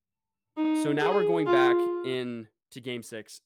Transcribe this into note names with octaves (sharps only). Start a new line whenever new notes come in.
D#4
G#4
F4